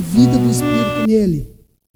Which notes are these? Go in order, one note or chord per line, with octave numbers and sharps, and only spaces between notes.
B2
D4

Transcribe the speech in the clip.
vida do Espírito nele.